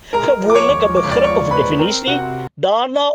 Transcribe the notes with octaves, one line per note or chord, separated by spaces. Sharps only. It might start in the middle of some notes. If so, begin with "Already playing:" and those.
G#3 A#4 A#5
F3
D6
C#5 C#6
D#2
D#2 D6
D5 D6
F3 C#5 C#6
G#3 B4 B5
C4 A#4 A#5
C3 F#4 F#5